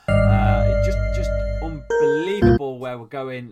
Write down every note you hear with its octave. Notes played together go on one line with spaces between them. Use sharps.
G#1 G2 D5 D#5 F6 C7
A#4 G6
C2 G2 A#2 F4 G6